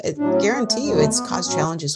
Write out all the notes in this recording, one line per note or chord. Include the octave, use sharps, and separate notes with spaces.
A2 F#3 D4
C#4
B3
A3
E2 B2 F#3 G#3
A3
B3
B3
A2 F#3 C#4